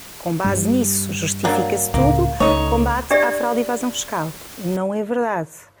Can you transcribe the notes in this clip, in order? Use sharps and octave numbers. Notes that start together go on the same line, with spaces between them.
G2 G3
F#3 A#3 D4
C#2 A2 C#3 A#3
C#2 A3 D#4 C#5
D4 G4 D5 E5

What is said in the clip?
com base nisso, justifica-se tudo, combate à fraude e evasão fiscal. E não é verdade